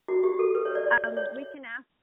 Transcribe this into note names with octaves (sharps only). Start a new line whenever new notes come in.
F#4
G4
A4
B4
C#5
D5
D5
C#5